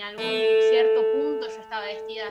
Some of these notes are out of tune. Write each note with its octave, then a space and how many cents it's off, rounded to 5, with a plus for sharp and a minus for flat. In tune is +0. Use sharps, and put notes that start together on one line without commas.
A3 +0